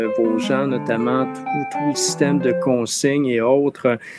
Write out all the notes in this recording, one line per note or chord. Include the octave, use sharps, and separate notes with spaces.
C5
B3
G#3
D3
A4
C4
G5
D4
F#4
E3
F3
C5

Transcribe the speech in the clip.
vos gens, notamment tout, tout, le système de consignes et autres